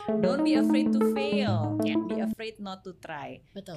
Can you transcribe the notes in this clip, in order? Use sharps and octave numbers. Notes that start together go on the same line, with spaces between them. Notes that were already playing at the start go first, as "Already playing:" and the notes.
Already playing: G#4
A3
F#3
D#4
A3
D#4
A3
A4
G#4
G#3
A2
D#4
A3
E4
A3